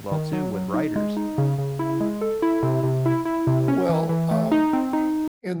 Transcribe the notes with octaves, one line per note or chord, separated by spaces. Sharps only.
D#3
F#3
F#3
D#4
G#3
D#4
C#3
C#3
E4
G#3
A4
E4
C3
C3
E4
E4
C3
C#4
E3
E3
A3
D#4
C4
D#4